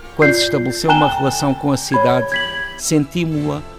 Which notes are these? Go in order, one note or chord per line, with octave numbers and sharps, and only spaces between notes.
F4 D5 G6 C7
G5 G#5 A#5 F#6 E7 G7
C#5 B5 G#6
G#6 B6 F#7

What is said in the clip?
quando se estabeleceu uma relação com a cidade, sentimos-la